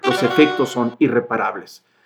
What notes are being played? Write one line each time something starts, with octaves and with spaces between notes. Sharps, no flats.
G4
F#4
G3
F4
F#4